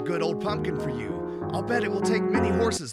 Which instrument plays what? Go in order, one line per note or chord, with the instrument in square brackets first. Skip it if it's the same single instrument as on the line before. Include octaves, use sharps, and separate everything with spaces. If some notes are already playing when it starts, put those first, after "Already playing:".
Already playing: [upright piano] D4 [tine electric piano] F#4 G#4
[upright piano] G#3
D#2
D#4
F3
G#1
G#3
[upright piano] F#3 [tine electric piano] F#4
[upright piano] F2 [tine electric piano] A#3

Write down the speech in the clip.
good old pumpkin for you. I'll bet it will take many horses